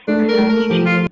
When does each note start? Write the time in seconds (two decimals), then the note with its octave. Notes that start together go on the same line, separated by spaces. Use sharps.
0.08 A3 D4
0.29 A#4
0.39 A3
0.49 A#4
0.70 F3 G4
0.86 F4